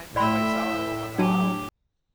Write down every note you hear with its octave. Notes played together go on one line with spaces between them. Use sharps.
A2 D5 E5 G5 B5 C6
F#3 D4 G4 G#5 A5